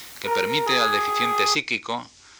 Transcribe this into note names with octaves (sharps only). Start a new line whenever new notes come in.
A#4
G#4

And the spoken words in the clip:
que permite al deficiente psíquico,